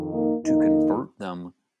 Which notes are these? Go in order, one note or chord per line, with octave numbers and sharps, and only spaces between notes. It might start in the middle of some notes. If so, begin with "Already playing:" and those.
Already playing: F2 D#3
A#3 D#4
F2 D#3 A#3 D#4